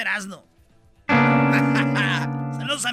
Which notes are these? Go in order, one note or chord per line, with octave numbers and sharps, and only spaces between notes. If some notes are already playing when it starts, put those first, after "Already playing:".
C#3 A#3 B3 C#4 D4